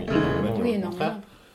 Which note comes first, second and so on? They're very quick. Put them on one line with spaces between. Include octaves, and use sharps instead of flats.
A3 C#3 G#3 E3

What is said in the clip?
Oui, énormément, dire Oui, énormément.